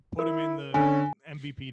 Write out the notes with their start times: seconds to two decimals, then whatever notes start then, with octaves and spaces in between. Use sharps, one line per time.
0.19 E4 A#4
0.74 D3 C#4 G#5